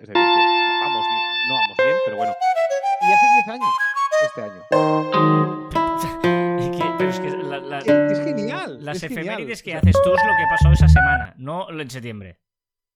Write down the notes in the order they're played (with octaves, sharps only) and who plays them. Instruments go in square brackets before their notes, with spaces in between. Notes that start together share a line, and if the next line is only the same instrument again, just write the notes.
[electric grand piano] F4 A#5 [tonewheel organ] A5
[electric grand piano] C5
[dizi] F5
F#5
E5
C#5
G5
G#5
C6
G#6
C#6
D#5
[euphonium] D#3 [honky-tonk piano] C5
[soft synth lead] D#3 [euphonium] F#3 [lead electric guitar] G#3
[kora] E4
F3
E4
F#3
D3
[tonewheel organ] F#2
C#5
A5
D2
D#2
F#5